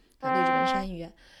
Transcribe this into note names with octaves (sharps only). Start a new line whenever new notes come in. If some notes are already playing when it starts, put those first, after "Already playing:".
C4